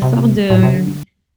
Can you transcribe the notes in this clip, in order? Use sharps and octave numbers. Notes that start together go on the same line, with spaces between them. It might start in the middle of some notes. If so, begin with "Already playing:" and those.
C3
A2
C3
D3